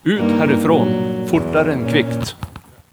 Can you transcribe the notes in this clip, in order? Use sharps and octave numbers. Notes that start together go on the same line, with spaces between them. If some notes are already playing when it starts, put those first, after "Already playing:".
G2 A#3 D#4
A#2 F#3
E2
A#2 C#4